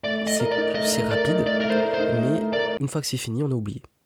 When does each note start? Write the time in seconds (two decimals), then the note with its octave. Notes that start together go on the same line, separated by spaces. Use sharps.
0.04 A3 D5
0.21 A3
0.27 D#5
0.40 A#4
0.52 D5
0.57 D#4
0.75 A3 D#5
0.92 A3
1.11 A#4 D5
1.29 D#4
1.46 A3 D5
1.61 A3 A#4
1.70 C5
1.82 A#4
1.94 C5
2.00 D#4
2.17 A3
2.35 A3
2.53 A#4 D5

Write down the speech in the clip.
c'est rapide, mais une fois que c'est fini, on a oublié.